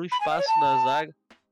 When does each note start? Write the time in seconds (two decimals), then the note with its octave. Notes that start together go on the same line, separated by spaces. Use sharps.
0.12 B5
0.20 G#5
0.29 F5
0.38 C#5
0.47 A5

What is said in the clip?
um espaço na zaga.